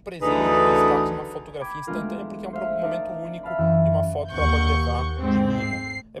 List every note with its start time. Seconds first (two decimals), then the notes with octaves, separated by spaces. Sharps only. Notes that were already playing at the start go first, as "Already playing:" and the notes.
0.22 D2 D3 E3 D#4 G#4 B4
1.60 G5 B5 D6 G#6
1.87 G#3 A3 B3 D4 F4 A#4
2.53 C5 E5 F5
2.82 D#4 A#4 D5 A5
3.43 E5 F5 A5 B5
3.58 F#2 E3 G5 E6
4.29 D#2 F#5 C#6 G6
5.19 G#2 C4
5.60 C7